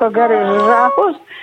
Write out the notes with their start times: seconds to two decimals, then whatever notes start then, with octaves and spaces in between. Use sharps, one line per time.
0.16 D#4
0.33 F#5
0.48 C#5